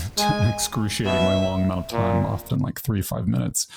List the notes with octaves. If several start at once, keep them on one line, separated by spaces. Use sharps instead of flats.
G#3 G#5
B2 E5
A#2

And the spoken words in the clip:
t- an excruciatingly long amount of time, often like three, five minutes.